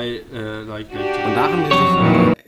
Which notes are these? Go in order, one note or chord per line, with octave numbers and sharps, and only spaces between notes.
D4 F#4 G4
F2 F#3 C#5
A#2 D#3 E3